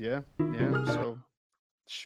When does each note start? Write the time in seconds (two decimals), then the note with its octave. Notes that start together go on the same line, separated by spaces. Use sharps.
0.40 D#3 E4
0.60 C3 E3 G3
0.72 G#4 D#6 F6
0.87 D#2 B2 D4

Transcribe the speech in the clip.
Yeah, yeah. So,